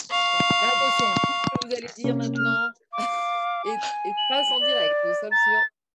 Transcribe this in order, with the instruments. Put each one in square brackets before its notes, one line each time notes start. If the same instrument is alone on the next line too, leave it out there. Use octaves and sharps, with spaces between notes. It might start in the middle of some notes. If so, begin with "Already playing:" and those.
[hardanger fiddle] F5 [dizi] C#6
[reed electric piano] C3 A#3 C#4
[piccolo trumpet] F6
[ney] F5 [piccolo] D6
[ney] G#5
[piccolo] F#7
[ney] D5
[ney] A#5 [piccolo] A6